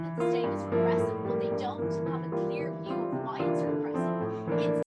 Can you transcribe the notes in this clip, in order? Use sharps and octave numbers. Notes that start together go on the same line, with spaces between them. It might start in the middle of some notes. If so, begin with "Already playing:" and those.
Already playing: E3
A#3 F4
G2
F3 A#3 E4
A2
G3 A#3
G2
E3 A#3
E3
G3 A#3 F4
E3
G3 C4 F4
C3
E3 A#3 D4 F4
D3
F3 C4 E4
A2
E3 A#3 D4